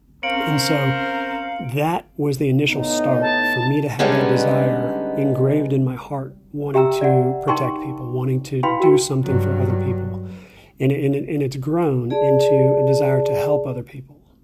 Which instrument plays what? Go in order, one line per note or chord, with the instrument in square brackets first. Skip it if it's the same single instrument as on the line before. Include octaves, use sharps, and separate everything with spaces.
[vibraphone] C4 C#4 [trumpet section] A#4 C5 [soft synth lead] F5 [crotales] C#7 D7 F#7
[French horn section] A2 B3 D#4
[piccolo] A5
[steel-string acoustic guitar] D3 G3 G#3 B3 C#4 D#4
[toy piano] G4 E5 G5 A#5 E6
D5 E5 F#5
D#4 A#4 G5 A5 C6 C#6
E4 B4 F5 G5 B5 C6
F#4 A#4 G5
[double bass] G2 F#3
[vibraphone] G#4 D5 A5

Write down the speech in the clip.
and so that was the initial start for me to have that desire engraved in my heart, wanting to protect people, wanting to do something for other people. And, and, and it's grown into a desire to help other people,